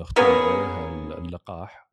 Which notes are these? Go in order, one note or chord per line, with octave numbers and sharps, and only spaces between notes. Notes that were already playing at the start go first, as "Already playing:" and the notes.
A#3 B3 C#4 G#4